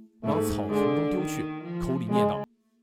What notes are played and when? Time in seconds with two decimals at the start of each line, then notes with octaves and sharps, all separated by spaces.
0.24 G#2 A3
0.70 D3 G#3
1.17 D#3
1.63 F3
2.09 C#3 G#3